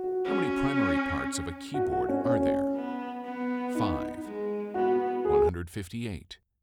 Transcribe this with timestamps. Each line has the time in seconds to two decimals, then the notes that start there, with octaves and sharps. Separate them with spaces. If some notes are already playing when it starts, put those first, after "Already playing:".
Already playing: F#4
0.25 C#4
1.74 F#4
1.92 F#4
2.09 C#4
2.25 C#4
2.75 B3
3.24 B3
3.75 D#4
4.25 G#3
4.74 B3 F#4
5.25 G#4